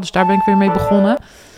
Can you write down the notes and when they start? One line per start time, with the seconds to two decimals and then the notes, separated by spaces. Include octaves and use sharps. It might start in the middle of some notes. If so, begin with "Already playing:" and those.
0.16 A5
0.67 A4 B4 D5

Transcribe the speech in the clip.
Dus daar ben ik weer mee begonnen.